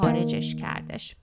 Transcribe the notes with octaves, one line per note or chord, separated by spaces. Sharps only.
D#3 A#3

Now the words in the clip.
خارجش کردش.